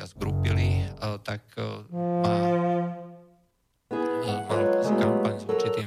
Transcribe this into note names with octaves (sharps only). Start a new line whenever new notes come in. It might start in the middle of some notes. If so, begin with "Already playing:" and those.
F#1
F3
B3 E4 G#4
F#5 G#5
F#3 G#3 F4 A4 B4 C#5
F#3 G#3 A3 B3 F4 G4
F#3 A4 A#4